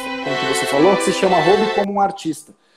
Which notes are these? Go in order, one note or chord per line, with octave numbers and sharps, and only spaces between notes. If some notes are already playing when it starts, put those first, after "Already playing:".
Already playing: C4 B4
F#4 A4 C5 E5
C4 E4 B4 D5
F#4 A4 C5 E5 A5